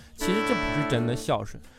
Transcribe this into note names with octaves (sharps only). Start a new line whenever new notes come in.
A2 A3 D4 E4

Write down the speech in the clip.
其实这不是真的孝顺。